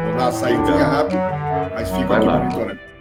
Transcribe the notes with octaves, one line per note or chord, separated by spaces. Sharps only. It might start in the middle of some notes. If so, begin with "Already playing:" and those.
Already playing: E3
A2
A2
D3 D4
F#2
F#2
F#3
D3
F#2
F#2
F#3
F#3 B3
F#3
F#2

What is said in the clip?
Vou dar uma saída rápida, mas fico Vai aqui lá. monitorando.